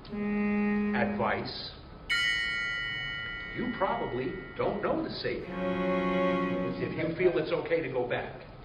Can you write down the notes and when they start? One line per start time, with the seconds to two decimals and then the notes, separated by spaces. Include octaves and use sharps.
0.11 G#3
2.10 F6 A#6 B6 C#7 F#7
5.43 F3 F#3 C#4